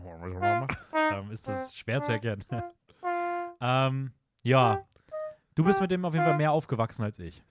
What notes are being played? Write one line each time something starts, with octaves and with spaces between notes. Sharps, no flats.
F4
D#4
C4
D4
F4
F4
G4
D#5
G4
F4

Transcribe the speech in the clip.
macht, ähm, ist das schwer zu erkennen. ähm, ja, du bist mit dem auf jeden Fall mehr aufgewachsen als ich.